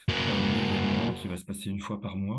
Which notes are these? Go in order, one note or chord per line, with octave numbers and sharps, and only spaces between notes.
F#3 A#3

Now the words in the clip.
un, événement qui va se passer une fois par mois.